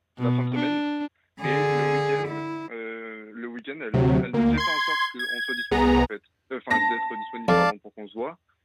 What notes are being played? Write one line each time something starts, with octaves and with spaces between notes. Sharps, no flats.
B2
D4
D3 G#4
E4
D2 C3 F#3
D2 A#3
C6 G#6
G#6
C2 B3 G#4 A#5
A5 A#6
F2 D5 F5 A5